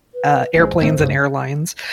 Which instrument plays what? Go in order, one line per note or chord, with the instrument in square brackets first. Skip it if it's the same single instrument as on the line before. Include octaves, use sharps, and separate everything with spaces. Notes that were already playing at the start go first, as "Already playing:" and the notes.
[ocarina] B4
[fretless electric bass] A1 G#3 [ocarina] C5
[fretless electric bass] A2 A3 C4
C2 G2 C#3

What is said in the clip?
uh, airplanes and airlines.